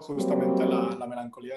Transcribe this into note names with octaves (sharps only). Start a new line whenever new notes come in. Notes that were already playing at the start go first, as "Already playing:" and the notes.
F#3 G3 A#3 C4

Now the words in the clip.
justamente la, la melancolía